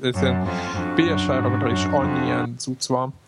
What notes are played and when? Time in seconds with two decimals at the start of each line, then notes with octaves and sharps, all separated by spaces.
0.14 F#2 B3 D4
0.44 F2 C#4 F4
0.75 F2 D4 F#4
1.06 F#2
1.37 G#2
1.68 F#2
1.99 F2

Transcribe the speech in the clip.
PS3-ra is annyi ilyen cucc van.